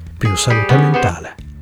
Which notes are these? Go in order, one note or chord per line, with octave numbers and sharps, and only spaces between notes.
G#4
G3 G4 G#4
B3 C#4
B3 C5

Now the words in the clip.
più salute mentale.